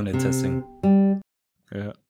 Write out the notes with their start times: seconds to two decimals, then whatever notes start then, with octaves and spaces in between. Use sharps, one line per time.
0.13 C3
0.83 G3